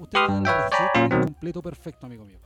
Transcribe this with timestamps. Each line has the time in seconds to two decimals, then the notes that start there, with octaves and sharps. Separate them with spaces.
0.15 G4 B4 C6 D#6 F6
0.29 G2
0.45 B4 C#5 E5 G5
0.72 C#5 D5 G5 G#5 A#5 B5
0.95 A#2 C#4 F4
1.11 B2 D#3 F#3 C4